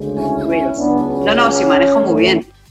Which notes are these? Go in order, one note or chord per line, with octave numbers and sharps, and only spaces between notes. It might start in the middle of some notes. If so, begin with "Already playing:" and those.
Already playing: D2 C#3 G#3
C#4 E4
C#4 E4
C#2 C#3 F#3 B3 D4
C#4
C#4
F#2 E3 A3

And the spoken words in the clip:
Reels. No, no, sí manejo muy bien.